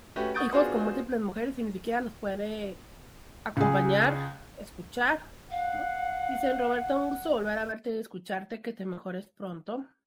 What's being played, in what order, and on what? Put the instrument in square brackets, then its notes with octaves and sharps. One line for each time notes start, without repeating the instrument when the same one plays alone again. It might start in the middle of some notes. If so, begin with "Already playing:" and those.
[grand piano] A3 C#4 F#4 G4 B4
F#5 C#6 D#6 G6 A6 D7
B3 D4 F4 F#4 G#4 C5
[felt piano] C#2 G#4
[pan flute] F5 [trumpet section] F#5